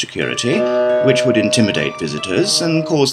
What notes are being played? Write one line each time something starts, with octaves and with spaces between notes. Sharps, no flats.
D5
B2
C#5
A#5
D6
E5
D#3